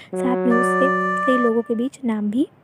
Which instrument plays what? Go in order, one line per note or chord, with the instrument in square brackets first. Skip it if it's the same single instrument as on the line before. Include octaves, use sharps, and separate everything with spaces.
[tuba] F#3
[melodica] D5